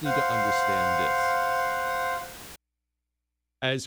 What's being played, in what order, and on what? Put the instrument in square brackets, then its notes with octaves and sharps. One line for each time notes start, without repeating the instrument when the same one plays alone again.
[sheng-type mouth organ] C5 F5 F#5